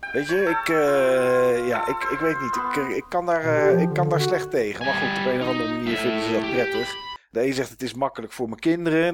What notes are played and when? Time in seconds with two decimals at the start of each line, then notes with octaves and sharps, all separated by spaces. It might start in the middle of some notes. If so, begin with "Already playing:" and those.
0.03 G5
0.29 C#5
0.47 A4
0.87 F4
1.73 A4
2.01 C5
2.53 B3
3.43 B2
3.55 G4
3.71 F3
3.90 D3
4.05 D3
4.20 F#4
4.81 G3 G#5
5.41 D#4
5.86 A2 E5
6.43 G4
6.75 B5